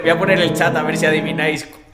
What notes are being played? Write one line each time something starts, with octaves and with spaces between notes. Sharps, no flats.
E3 A3
E3 G#3
D#3 A3
D#3 B3
E3 G#3
E3 A3
D#4
E3 C#4